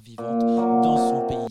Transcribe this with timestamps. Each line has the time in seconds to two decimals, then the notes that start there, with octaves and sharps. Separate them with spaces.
0.18 A#2
0.57 F#3 A#3
0.96 C3